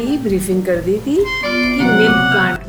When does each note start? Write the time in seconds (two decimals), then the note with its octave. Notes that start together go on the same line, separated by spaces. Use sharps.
1.25 C6
1.43 B3 F4 D5
1.80 C3 F#3 A#3 C4 F#5
2.07 C#3 C#6 D6
2.32 E3 F6